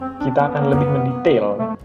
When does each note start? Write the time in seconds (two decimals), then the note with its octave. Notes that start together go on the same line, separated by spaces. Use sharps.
0.01 C4
0.20 D4
0.40 B3
0.51 B3
0.61 A#3
0.70 B3
1.59 A3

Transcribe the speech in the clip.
kita akan lebih mendetail,